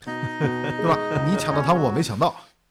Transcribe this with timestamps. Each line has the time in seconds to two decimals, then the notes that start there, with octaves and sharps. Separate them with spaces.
0.06 B2 D#4 D#5
0.43 B2
0.79 G#3
1.15 C#2
1.51 C#2 C#4 C#5
1.75 F#3 F#4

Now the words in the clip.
对吧？你抢到糖，我没抢到，